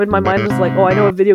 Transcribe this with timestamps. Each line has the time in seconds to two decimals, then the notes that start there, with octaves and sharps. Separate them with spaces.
0.11 F#2
0.25 G#2
0.36 A2
0.50 G#2 C3
0.90 C3 D#3